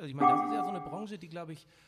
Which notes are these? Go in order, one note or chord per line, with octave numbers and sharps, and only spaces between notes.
D4 G#4 F#5 G5 D6